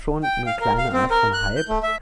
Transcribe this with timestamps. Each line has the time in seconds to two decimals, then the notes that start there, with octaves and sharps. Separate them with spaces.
0.23 G5
0.47 F5
0.61 A#4
0.78 F5
0.93 C4
1.11 A#4
1.33 F#6
1.56 G6
1.69 A3
1.83 E5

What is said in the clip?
schon eine kleine Art von Hype,